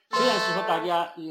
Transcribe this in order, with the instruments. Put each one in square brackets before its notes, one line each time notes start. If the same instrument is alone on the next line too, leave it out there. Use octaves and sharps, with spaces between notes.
[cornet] A3 [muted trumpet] A4 [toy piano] B4 C6